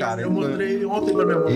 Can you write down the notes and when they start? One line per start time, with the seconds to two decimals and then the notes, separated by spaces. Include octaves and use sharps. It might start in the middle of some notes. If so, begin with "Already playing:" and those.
Already playing: F#3
0.24 A#3 D#4
0.61 A#3
0.98 D#4 F#4
1.15 G#4
1.22 A4
1.28 A#4
1.36 B4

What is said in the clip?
cara. Eu mostrei ontem pra minha mãe.